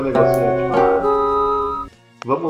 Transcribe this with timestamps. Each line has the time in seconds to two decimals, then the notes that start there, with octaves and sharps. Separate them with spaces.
0.15 C3 F#4 C#5 F#5 C6
0.73 C#4 G4 A#4
1.02 G#4 B5 D#6 E6